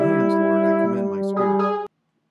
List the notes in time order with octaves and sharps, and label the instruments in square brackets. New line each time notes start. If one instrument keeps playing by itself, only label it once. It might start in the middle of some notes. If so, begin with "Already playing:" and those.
Already playing: [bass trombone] G3 [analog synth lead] E4
[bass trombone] G3 [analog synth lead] G#4
[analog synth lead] G#4